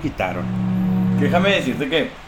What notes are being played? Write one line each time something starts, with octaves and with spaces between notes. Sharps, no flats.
A#2 D#3 F#3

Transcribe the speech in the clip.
quitaron. Déjame decirte que,